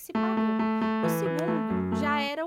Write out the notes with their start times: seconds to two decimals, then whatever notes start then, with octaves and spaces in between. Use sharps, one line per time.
0.15 A3
0.37 A3
0.59 A3
0.81 A3
1.03 E3
1.26 E3
1.48 A3
1.70 F#2
1.92 A3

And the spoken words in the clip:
se pagou. O segundo já era